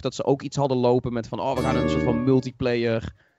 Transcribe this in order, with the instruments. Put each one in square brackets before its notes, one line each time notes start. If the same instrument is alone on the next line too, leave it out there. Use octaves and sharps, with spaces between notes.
[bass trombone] D#2 [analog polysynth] D4 C#5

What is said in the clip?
dat ze ook iets hadden lopen met van... oh, we gaan een soort van multiplayer